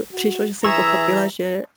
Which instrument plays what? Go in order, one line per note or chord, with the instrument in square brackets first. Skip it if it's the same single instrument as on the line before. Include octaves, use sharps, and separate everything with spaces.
[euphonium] F#4
[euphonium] E3 [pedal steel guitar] G#4 C#6 [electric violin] E5 A#5 [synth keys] E6